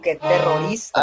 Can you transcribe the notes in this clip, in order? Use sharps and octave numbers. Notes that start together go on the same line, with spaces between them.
D3 D#4 A4 D#5
D3
D#3